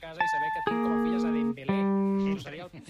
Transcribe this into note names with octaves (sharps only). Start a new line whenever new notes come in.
A5
A#3 G#4
G3